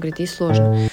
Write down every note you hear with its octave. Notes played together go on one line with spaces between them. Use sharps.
A6
A2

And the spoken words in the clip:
говорит, ей сложно.